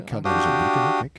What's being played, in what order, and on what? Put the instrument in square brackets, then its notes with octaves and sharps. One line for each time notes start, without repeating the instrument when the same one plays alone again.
[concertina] D4 F#4 G4 F5 G5 D#6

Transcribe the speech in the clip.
Ik ga daar eens op drukken, hè. Kijk.